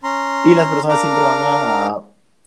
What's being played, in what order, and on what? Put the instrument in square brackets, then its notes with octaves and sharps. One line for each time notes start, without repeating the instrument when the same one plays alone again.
[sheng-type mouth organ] C#4 A#5 C6
D4 A#4 F5 A#5 D6 F6